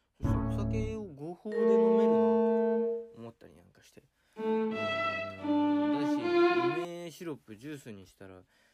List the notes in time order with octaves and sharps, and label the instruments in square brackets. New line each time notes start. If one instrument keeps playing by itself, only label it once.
[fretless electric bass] D1 A2 C#4
[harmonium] A3 [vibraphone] A#4
[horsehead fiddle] A3
E5
D4
F4